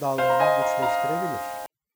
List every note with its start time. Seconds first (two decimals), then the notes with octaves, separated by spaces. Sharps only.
0.18 C5 F5
0.29 A#5
0.40 D#5 G#5
0.61 F5 A#5
0.82 F5 A#5